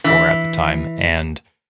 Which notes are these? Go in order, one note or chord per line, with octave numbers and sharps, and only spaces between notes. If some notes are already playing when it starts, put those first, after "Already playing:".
E3